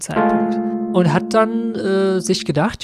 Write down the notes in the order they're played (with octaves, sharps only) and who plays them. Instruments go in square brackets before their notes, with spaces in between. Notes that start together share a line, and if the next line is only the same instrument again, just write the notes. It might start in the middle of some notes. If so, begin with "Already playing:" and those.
[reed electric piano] G#3 A3 F4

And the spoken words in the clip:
Zeitpunkt. Und hat dann äh, sich gedacht,